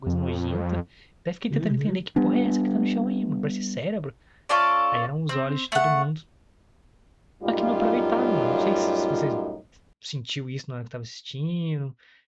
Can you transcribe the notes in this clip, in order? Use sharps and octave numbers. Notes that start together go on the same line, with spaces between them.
F2
G3 B3 D4
C#4 F4 A4 D5
C4
A3 F#5
F#2 A2 G3 D#4 F4